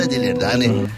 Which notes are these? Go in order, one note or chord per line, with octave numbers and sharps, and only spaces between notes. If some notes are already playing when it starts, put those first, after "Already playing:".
Already playing: C3 B3
B3
E2
G3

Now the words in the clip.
edilirdi. Hani